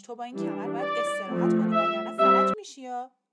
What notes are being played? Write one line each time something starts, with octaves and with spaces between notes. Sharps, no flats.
E3 G3 D4
D5
F3 A3 C4
E5
G3 C4 E5